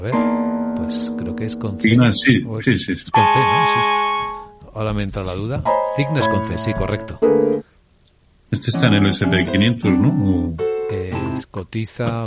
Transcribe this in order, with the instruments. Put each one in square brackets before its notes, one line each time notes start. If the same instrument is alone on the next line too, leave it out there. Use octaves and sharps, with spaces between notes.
[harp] E2 A#3 D#4 A#4 A5 C6
[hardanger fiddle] G#3 G#5 [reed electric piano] A5 [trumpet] C#6
[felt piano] C5 C#5 D#5 G#5 A#5 B5
A2 C#5 B5 G#6
D3 A3 A#3 G#4 A#4 B4
[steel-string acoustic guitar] E3 B3 C#4 C#5 D#5
F3 G3 C#4 D4 E5 F5
B3 E4 C5
F#3 C4 D4
F#4 A4 C5 F#5
G#2 C3 C4 D#4 E4 A5